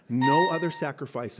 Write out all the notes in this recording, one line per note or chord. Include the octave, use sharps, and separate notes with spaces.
A#5